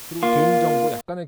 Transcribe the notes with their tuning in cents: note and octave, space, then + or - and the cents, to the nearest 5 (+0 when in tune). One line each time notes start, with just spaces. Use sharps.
A#3 +20 F4 +0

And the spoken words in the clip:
그리고 개인 정보 약간의